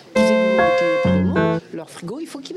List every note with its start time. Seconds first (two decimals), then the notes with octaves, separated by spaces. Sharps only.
0.16 A3 C5
0.58 F5 C#6 G#6
1.05 F#2 G7
1.36 E3 A3 F#6 G6